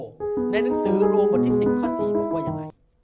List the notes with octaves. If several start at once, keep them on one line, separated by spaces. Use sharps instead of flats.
G#4
B3
G#4
D#4
G3
G#4
G#3
B2
G#3
B3
E4
G#3
E4
E4
D#3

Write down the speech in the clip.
4 ในหนังสือโรมบทที่ 10 ข้อ 4 บอกว่ายังไง